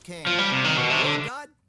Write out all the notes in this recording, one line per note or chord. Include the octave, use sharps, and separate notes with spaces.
F3
G3
C3
D#3
B2
C3
D3